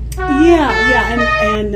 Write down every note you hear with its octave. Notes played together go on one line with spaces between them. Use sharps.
F#4
A4
D#5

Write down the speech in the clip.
yeah, yeah, and and